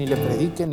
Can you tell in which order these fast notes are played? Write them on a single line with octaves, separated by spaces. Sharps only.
D3 F2 A2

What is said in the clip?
y le prediquen